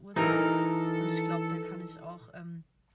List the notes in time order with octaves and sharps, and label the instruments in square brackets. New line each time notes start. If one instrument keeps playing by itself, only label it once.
[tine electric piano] E3 [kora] D#4 A#4 [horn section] A4